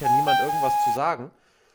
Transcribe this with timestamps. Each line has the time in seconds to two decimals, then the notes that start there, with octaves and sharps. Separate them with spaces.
0.05 G#5
0.27 G5
0.49 G#5